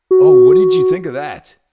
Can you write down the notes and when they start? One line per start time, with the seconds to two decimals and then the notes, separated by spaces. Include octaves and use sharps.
0.11 F#4